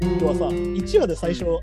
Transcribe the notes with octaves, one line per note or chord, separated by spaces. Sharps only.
F3 F#3
G3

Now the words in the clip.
要はさ、1話で最初